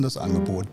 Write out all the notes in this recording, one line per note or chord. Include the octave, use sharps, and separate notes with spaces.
F3 G3 G#3 D4 F4 A#4